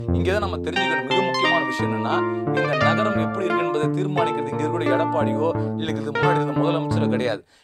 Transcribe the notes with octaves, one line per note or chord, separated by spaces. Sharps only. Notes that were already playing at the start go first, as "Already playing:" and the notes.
Already playing: A#2
F2
F2
C3 G5 A#5
C3 A5 C6
C6
D#4 A#5 D6
A2
F4
D3
C5
D5
D#5
A2 D5 F5
A2
F4
D3
A#2 A4
A#2
D4
A2
A2
A2
A#4
D3 A4
D3
A2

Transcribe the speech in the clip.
இங்கே தான் நம்ம தெரிஞ்சுக்கணும். மிக முக்கியமான விஷயம் என்னென்னா இந்த நகரம் எப்படி இருக்கு என்பதை தீர்மானிக்கிறது இங்கே இருக்கக்கூடிய எடப்பாடியோ இல்லை இதுக்கு முன்னாடி இருந்த முதலமைச்சரோ கிடையாது.